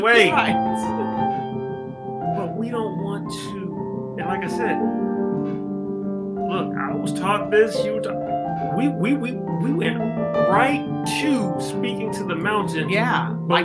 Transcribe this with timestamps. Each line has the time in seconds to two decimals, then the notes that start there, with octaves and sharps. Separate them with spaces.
0.13 C4 F5
0.31 A2 A#5
0.48 A2 G5
0.65 A2 A5
0.83 A2 A#5
1.00 C4 A5
1.13 A5
1.17 C3 G5
1.35 C3
1.52 C3
1.69 C3
1.87 C3
2.05 C3
2.21 E3 F5
2.31 E5
2.39 E3 F5
2.55 A#3
2.73 D4 A5
2.91 E3
2.99 A#5
3.08 D4
3.25 C3 C6
3.43 C3 C6
3.60 G3
3.71 A5
3.77 C3 A#5
3.94 C3
4.12 G3
4.21 G5
4.28 G3 A5
4.46 A#2
4.53 A5
4.63 D4 G5
4.80 A#3
4.98 G3
5.16 G3
5.32 D3
5.49 D3
5.67 G3
5.85 G3
6.02 G3
6.19 G3
6.36 G3 F5
6.54 D3
6.71 D3
6.88 D3 E5
7.05 D3
7.23 D3
7.29 D5
7.40 D3 E5
7.52 E5
7.58 D4 D5
7.74 D3 C5
7.92 D3 C5
8.10 D3 F5
8.21 E5
8.27 D3 F5
8.44 E3 G5
8.56 F5
8.61 C4
8.67 G5
8.79 E3
8.96 C4
9.13 C4
9.31 G3
9.47 E3 A#5
9.66 A#3
9.82 A#3
10.00 A#3 E5
10.17 A#3 D5
10.34 A#3 D5
10.52 D3 G5
10.69 D3
10.86 D3
11.04 D3 A5
11.21 C4
11.38 D3
11.55 C3
11.73 G3
11.90 D4
12.07 C3 A#5
12.25 C3
12.42 C3
12.59 E3 A#5
12.77 A#3
12.85 C6
12.94 E3
13.11 E3 A#5
13.28 A#3